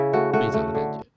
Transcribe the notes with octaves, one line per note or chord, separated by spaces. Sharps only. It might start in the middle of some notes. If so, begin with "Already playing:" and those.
Already playing: C#3 E4
A3 F#4
A3 F#4
A3
D3